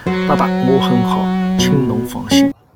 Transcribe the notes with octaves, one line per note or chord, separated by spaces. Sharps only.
F#3 C5
B2
C#4